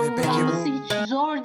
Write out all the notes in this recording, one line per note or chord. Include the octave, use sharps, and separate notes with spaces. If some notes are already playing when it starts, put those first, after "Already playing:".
Already playing: A#4
D#3 G#4
G#3